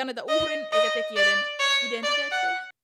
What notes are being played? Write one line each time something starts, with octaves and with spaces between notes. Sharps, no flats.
D#5
D#5
D5
C#5
D5
F#5